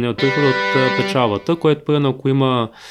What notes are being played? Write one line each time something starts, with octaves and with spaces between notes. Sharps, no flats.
G3 B4